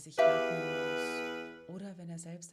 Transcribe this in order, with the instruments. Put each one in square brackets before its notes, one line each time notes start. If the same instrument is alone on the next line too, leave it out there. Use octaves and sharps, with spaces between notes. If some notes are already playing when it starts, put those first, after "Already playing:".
[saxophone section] E2 B4 [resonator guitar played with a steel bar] G4 E5 F5